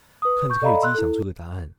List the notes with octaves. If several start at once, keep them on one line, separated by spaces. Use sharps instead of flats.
B4 D#6
C#6 G6
A4 D5 D#5 F5 A#5 B5
C6 E6 F#6
E4 A4